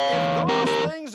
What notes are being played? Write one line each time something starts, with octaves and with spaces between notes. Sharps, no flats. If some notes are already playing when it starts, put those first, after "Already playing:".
Already playing: C#5 F5
E2
C4 G4 A#4
G4 A#4